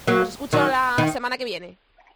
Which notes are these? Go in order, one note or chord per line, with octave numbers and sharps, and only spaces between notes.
F#3 A#3
D#3 F#3
D#3